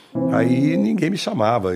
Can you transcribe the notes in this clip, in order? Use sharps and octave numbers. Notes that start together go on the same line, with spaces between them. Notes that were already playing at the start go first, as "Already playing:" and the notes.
E3 C4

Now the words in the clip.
aí ninguém me chamava.